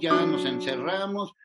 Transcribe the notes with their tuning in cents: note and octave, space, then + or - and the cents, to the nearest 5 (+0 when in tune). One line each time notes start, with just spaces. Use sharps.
F#3 -20 D4 -10 D6 +40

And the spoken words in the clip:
ya nos encerramos,